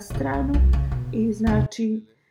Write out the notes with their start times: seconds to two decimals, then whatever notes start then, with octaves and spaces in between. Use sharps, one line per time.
0.10 A2 C#3
0.34 C2
0.54 C2 F2
0.73 C#3
0.92 B2
1.47 D#2 C3